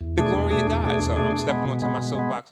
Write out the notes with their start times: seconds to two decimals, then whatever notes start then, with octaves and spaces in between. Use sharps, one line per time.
0.01 E2
0.18 B2 A3 D4 G#4
0.34 E2
0.50 B2 A3 D4 G#4
0.67 E2
0.83 B2 A3 D4 G#4
1.00 E2
1.16 B2 A3 D4 G#4
1.33 B2
1.48 G#3 B3
1.65 B2
1.82 G#3 B3
1.98 B2
2.15 G#3 B3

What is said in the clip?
the glory of God? So, I'm stepping onto my soapbox.